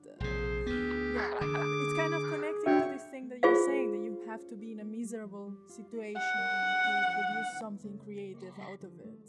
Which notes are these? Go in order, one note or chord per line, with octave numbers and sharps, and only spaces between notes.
A#1 C3 G#4 C5
D2 B3 G4
D3 D6
D4 F#4 C#5 E5 G5
F4 G#4 C5 F5
F#5